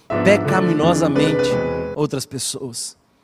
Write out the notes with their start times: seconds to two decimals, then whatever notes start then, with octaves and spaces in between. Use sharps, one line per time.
0.10 G#2 F3 B3 D4 E5
0.45 D3 F3 A3 D4
0.80 F2 E3 G#3 D4
1.15 C3 G#3 D4 B4
1.27 B4
1.39 B4
1.50 E2 B2 G#3 C4